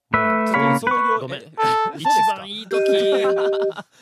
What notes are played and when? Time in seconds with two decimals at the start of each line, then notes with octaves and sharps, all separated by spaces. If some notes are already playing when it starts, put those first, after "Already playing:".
0.14 A3 B4 E5
0.54 C#3 A#3 C#5 F5 B5
0.87 B4 C#6
1.58 A4
2.05 A5
2.71 G4 D#5